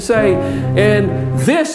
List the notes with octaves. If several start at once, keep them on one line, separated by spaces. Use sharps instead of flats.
G1 G2 C#3 C#4
C3 C4
C3 C4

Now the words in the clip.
say, and this